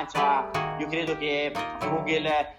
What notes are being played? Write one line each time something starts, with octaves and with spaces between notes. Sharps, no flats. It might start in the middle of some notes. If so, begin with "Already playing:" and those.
G3 A3 G4 G#4 B4 D5
D#3 A#3 D#4 F#4 G#4
G4
A#3 D#4 F4 A#4 D#5
D3 D#3 F#3 E4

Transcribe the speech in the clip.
insomma, io credo che Fogel